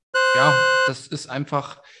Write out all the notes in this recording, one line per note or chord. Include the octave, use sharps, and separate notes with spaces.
C5 F#6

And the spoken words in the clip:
ja, das ist einfach,